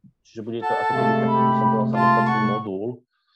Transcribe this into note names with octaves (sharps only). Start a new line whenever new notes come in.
A4 F#5 A5
C3 G#3 A3 F5
G4 B5
F4 A5 C6
F#5 C#6